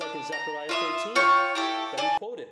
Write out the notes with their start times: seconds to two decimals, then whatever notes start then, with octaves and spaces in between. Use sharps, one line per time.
0.01 D4
0.32 A#5
0.69 F4 E5 D#6
1.15 F4 C#5 G5 C#6
1.55 E4 G4 A4
1.98 D5 G#5 A5